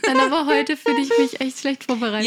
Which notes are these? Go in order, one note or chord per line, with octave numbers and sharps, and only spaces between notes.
C5
A4
A#4
A#4